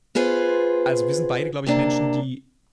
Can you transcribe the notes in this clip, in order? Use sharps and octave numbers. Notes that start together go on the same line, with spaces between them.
B3 F4 G#4 B4 C5
C3 A#3 D4